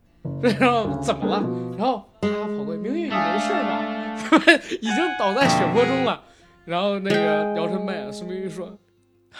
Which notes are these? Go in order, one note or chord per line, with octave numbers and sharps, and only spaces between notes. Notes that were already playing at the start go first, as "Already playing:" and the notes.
F#1
D2 C#3
G3 A3 B3 D4 G#4 A#4
B2 F3
G#3
A3 D4 F5 G#5 D#6 E6
F#5 G#5
F2 B2 D3 A#3 E5
G#4 A#4 F#5
G#3 G5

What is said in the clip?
然后怎么了？然后啪跑过去，明玉，你没事吧？已经倒在血泊中了。然后那个姚晨麦苏明玉说。